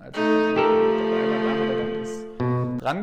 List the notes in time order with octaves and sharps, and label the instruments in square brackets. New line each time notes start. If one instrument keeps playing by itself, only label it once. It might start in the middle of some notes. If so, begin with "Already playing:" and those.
[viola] A3 D#4
[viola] F3 A3 [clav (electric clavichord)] G4 A4 A#4
[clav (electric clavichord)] B2